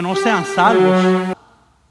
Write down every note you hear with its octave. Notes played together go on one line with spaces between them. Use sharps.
G4
F#3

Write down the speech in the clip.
no sean salvos.